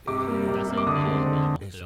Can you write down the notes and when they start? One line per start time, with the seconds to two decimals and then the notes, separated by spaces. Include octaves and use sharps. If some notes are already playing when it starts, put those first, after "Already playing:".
0.07 C3 D6
0.27 G3 A#3
0.47 C3
0.67 G3 A#3
0.77 D6
0.87 D3 D#6
1.06 G#3 C4
1.26 D3